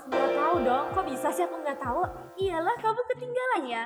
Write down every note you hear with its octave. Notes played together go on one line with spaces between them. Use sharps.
E4 F4 A#4 C5 D5 G5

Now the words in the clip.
Nggak tahu dong. Kok bisa sih aku nggak tahu? Iyalah kamu ketinggalan ya.